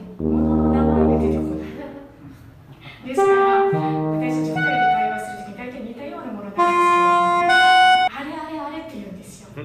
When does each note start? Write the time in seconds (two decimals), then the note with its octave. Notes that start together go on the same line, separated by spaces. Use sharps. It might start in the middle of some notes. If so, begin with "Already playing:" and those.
0.20 D#2
3.17 G4
3.72 D#3
4.56 F#5
6.58 F4
7.48 F#5